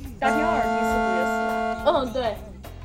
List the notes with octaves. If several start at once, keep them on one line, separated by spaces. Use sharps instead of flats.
A3 F5